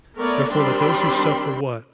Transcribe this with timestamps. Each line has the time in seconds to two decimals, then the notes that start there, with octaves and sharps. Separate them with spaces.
0.16 A3 B3 A#4 C#5 D5
0.52 D#3 G3 C4 D4 B5 C6